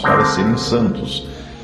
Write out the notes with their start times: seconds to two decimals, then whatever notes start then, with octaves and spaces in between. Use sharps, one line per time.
0.04 D3 G#3 C4 A#4